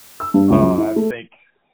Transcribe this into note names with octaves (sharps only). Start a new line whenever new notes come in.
E6
G2
C#2
F#2
E4
A3